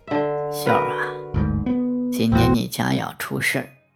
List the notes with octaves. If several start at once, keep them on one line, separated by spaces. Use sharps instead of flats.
D3 E5
F#4 A#4 B4
G1 D2 G#2
B3
A#1 E2 A2 C4 F#4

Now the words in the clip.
”“秀儿啊，今年你家要出事儿，